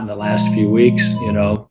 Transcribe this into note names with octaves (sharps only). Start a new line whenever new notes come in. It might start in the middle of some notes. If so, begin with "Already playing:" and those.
A#2 F3 G#3 A#5
F#2 D#3 G#3 B5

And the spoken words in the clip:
in the last few weeks, you know,